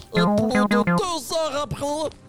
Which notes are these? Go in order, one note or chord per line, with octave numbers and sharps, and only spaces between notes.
F3
G#3
A3
G#3
G#3
F3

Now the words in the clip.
Et plus de deux heures après,